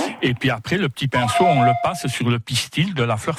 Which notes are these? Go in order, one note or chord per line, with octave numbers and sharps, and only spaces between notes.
B5
F#5
D#6
F5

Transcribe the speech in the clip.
Et puis après, le petit pinceau, on le passe sur le pistil de la fleur